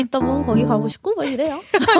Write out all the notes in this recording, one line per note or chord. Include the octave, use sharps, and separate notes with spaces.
E2
D3 A3 D4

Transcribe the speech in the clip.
있다 보면 거기 가고 싶고, 뭐 이래요.